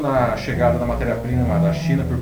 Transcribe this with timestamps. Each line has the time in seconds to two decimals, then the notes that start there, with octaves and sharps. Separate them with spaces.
0.16 G1
0.53 E2
0.85 A#1
1.05 A#2
1.32 E2
1.49 E3
1.68 D2
1.81 E3
1.98 E2